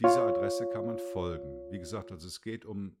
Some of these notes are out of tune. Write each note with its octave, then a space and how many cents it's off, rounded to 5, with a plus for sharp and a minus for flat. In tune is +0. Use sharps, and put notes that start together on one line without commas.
F4 +5 C#5 +5